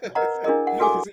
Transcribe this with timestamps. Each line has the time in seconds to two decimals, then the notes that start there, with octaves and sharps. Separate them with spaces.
0.15 A#4 B4 D#5 F#5 A#5
0.45 D4 E4 G#4 A#4 D#5
0.67 F#5
0.80 F#4 A4 G#5 D6